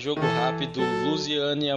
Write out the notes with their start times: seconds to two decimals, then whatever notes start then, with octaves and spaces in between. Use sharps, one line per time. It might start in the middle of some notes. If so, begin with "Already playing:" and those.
0.17 D#3
0.22 E3 A4
0.79 F#3 A4